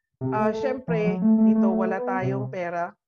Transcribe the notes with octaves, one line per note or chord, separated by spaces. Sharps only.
C3
A3
A3
E3
F#3
A3
A3
A3
A3
B3
C3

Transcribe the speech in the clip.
uh, syempre dito wala tayong pera,